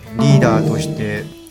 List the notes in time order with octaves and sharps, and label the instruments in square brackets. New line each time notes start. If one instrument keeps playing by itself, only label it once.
[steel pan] A3
G3
E3
D#3
D3